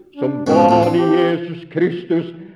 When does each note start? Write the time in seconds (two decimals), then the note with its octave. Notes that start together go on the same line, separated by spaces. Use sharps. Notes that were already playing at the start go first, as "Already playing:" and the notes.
0.17 D4
0.47 F2 G#2 B2 C#4
0.69 D2 A2 C4
0.83 C4 D4
0.98 G4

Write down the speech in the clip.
som bare Jesus Kristus